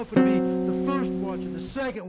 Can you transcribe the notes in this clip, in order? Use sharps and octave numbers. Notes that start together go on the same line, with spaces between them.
F#3 C4